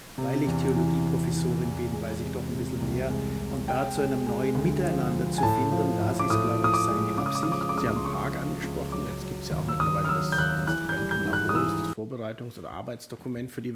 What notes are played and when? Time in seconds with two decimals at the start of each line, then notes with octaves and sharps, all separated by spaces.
0.18 C3
0.47 E2
0.76 E3
1.05 C3
1.35 E3
1.64 E2
1.93 G#3
2.22 C3
2.51 C3
2.81 C2
3.10 G#3
3.38 C3
3.67 G#3 G5
3.97 G#3
4.27 G#3
4.55 D2
4.84 F3
5.13 F3
5.38 G#5
5.43 A2 A5
5.72 F3
6.01 A2
6.19 D6
6.30 A2 D#6
6.59 F3
6.64 D#6
6.74 D6
6.88 G#3
7.18 C#3 D6
7.26 D#6
7.35 D6
7.43 F3 D#6
7.52 D6
7.61 D#6
7.69 D6
7.76 C#2 D#6
7.87 D6
7.96 C6
8.05 C#3 C#6
8.34 F3
8.64 C#2
8.92 F#3 D6
9.22 F#3
9.51 D#2
9.68 E6
9.80 D#2 D#6
10.05 F6
10.09 F#3 E6
10.32 G6
10.38 D#2 F#6
10.67 E3 F#6
10.89 G6
10.97 G3
11.11 G6
11.25 G#2
11.33 F#6
11.49 D#6
11.54 E3 E6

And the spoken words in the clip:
weil ich Theologieprofessorin bin, weiß ich doch ein bisschen mehr. Und da zu einem neuen Miteinander zu finden, das ist, glaube ich, seine Absicht. Sie haben Prag angesprochen. Jetzt gibt es ja auch mittlerweile das Instrumentum Laboris, das Vorbereitungs- oder Arbeitsdokument für die